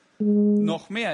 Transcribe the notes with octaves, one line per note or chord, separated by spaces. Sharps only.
G#3